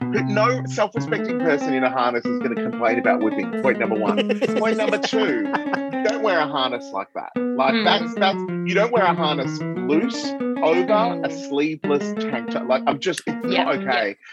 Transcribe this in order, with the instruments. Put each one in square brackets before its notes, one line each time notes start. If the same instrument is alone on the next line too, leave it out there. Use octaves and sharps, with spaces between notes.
[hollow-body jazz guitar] B2
C3
C#3
D#3
A3
B3
C4
C#4
C4
B3
A#3
A3
A#3
C4
B3
D4
C#4
A#3
A3
G#3
G#3
G3
G3
G#3
A3
A3
C#4
C4
D4
C#4
D4
C#4
C#4
C4
C#4
B3
A#3
A3
A#3
G#3
F#3
F3
F#3
F3
F3
E3
D#3
E3
F#3
G#3
A#3
D4
C#4
B3
C#4
C4
C#4
G3
G#3
A3
A#3
A#3
A#3
B3
C4
C#4
G3